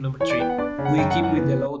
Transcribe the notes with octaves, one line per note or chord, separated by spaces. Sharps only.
E3 C#5
D5
B3 G5
F#5
D4 D5
C#3
F#5
F#2 G5
F#5
E3
F#5
B3